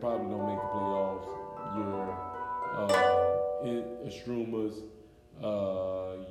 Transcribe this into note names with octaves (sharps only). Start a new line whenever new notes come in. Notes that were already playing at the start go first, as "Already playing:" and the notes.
F#4
D4
B4
A5
F5
G4
E6
C#5
B3
E5
B4
F5
B3 D5